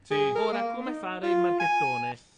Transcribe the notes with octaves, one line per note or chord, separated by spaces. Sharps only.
G#4
A#4
A#3
D#4
F4
G#5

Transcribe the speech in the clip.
Sì. Ora, come fare il marchettone?